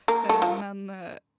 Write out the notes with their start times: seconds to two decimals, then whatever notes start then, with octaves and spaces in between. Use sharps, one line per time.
0.08 A#3
0.29 A3
0.42 F3